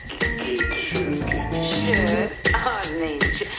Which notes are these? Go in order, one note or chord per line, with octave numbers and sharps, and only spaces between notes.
A#3
D#7
F6
D7
F2
D3
A1
A5
E3
G#2
G#3
A3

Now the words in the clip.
két sört kéne. Sör, az nincs.